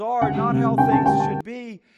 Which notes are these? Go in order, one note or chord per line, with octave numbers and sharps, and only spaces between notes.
D2 F#5
G3
C3
G3
D2 G5
D2 A5
G3 G5
A5